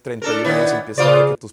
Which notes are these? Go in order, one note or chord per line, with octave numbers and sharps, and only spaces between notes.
D4 A4 A#4
D#3 B3 E4 C#5 D5
C#3 F4 C5 D5